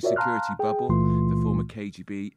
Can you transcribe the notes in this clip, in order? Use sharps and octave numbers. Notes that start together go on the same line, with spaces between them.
F4 F#4 A#4 C#5 D5 E5
F5 A5 A#5 C6 F6 F#6
G#4 G5
C#2 A#2 E3 A3 F4 C6